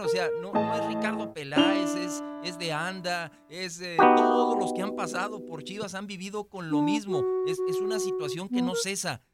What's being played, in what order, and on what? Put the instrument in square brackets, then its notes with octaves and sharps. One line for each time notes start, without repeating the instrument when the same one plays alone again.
[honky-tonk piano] A#4
A2 E3 G#4 D#5 A5
[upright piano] D4 E4 F7 G7
[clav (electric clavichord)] B3 D#4 F#4 G4
[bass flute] D4
F#4
F#4
B3
A#4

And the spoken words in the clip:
O sea, no, no es Ricardo Peláez, es, es de Anda, es eh, todos los que han pasado por Chivas han vivido con lo mismo. Es, es una situación que no cesa.